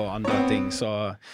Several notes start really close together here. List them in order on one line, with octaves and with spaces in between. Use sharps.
C#5 B3 C4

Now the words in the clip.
andre ting, så,